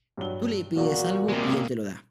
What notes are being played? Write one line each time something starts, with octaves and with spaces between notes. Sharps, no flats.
G2 F#3 G7
B1 E2 A#2 F#4
C3 G#3 A#3